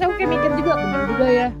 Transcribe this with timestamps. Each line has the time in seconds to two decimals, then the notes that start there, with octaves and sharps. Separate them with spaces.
0.08 G#4
0.22 B3
0.35 D5
0.50 D4
0.65 D6
0.77 F#5
0.92 C#4
1.07 A#4
1.27 A#5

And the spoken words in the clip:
aku kayak mikir juga bener juga ya